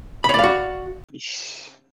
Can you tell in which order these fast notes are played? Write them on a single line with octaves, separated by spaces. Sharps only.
B5 C#5 D5 F5 F#4